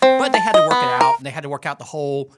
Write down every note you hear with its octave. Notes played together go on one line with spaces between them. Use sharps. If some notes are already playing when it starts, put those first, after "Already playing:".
C4
A5
D#5
B3
A#4